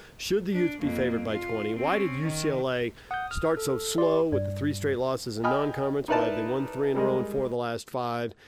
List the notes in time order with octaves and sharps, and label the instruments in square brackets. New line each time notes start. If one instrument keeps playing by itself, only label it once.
[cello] D4
F2 A#3
F4
C4 C#4
D#3
[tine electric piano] F#5 G6 [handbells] D#6
[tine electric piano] F6
[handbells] A4
[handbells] G4 C6 [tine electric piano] D5
[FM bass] G2 [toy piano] D5
[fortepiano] D#5 G5 G#5 B5 D#6 F6
D#4 E4 A#4 B4 D5 A5
G3 G#3 A#4 D#5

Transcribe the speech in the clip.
Should the Utes be favored by 20? Why did UCLA? Start so slow with the three straight losses in non conference? Why have they won three in a row and four of the last five?